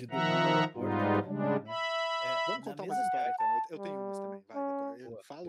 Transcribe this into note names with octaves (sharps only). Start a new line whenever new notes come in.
D#3 F3 E5 F#5 A#5
G#2 G3 B3 D#4 F4
C#3 G3 G#3 D4
E5 B5
F#5
A5
G3
C#4